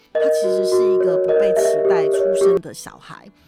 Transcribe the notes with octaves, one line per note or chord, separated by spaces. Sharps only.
A#4 D#5
F#4
F#4
C#5
A#4 D#5
G4 E5
G4
C#5
G4